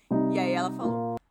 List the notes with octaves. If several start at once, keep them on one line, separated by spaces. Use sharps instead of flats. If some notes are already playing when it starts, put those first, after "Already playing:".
C3 G3 D#4
A#2 A#3 F4